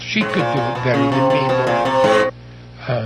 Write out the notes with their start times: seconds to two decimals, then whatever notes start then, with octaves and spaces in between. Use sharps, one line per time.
0.21 G#2
0.39 A#2
0.57 A#2
0.75 B2
0.94 C#3
1.12 C3
1.30 C3
1.49 B2
1.67 A#2
1.85 C3
2.04 G#2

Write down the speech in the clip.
She could do it better than me, Lord.